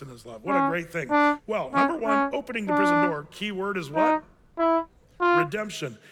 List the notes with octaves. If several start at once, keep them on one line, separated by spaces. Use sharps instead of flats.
C#4
D4
C#4
C#4
D4
D#4
E4
F4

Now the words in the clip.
in his love. What a great thing. Well, number one, opening the prison door. Key word is what? Redemption.